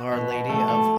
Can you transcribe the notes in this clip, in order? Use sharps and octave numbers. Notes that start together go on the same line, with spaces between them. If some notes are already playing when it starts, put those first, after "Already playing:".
Already playing: F#4
B2
B2
A3
A3